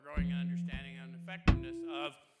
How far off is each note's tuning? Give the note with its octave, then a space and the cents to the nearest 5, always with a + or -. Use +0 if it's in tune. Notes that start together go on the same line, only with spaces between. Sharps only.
F3 -5
F3 -35
E4 +30